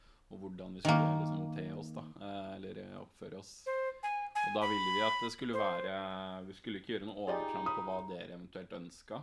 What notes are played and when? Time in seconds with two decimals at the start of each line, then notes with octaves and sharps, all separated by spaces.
0.85 D#3 A#3
3.66 C5
4.03 G#5
4.35 G#5
4.61 B5
5.53 C5
7.27 D#4 F4 G4 G#4 D5 D#5
7.66 B5 D#6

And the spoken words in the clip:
og hvordan vi skulle liksom, te oss, da, eh, eller eh, oppføre oss. Og da ville vi at det skulle være Vi skulle ikke gjøre noe overtramp på hva dere eventuelt ønska